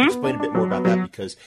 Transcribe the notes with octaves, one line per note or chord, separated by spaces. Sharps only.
B3
D4
D4
F#3
B3
F#3